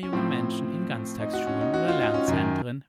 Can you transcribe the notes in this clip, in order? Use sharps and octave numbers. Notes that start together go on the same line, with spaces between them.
C#4
A2 F3 C4
D#4
F#4
C#4
D#4
F#4
F4
D#4
C#4
F#2 D#3